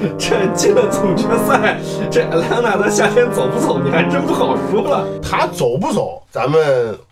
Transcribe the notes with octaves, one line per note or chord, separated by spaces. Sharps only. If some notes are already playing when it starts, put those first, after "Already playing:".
Already playing: G2 D#3
F3
F2 C3 D#3 G3
G#3
F2 D#3 G3
G3
G#2 D#3 G#3
G3
F2 C#3 F3
G3
G2 D#3 G3
F3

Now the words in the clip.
这进了总决赛，这莱昂纳德夏天走不走，你还真不好说了。他走不走，咱们。